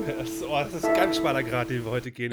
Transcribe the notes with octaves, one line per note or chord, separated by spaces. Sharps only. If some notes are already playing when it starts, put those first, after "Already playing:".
Already playing: E4 A4
E4 A4 E5